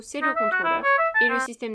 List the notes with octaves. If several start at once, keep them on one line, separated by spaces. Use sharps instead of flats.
D#4
E5
F#4
E4
C#5
E5
A5
C4